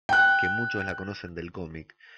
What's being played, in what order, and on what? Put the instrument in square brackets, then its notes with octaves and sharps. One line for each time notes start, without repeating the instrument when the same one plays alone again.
[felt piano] G5 F#6